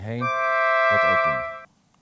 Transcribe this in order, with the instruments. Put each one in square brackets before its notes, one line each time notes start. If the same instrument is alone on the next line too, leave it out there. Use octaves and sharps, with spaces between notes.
[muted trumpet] C5 [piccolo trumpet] E5 [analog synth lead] D6